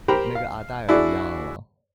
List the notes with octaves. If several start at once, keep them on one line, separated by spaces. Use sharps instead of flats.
G4 A#4 C5 G5 A#5 B5
F5
D4 E4 F#4 G#4 D5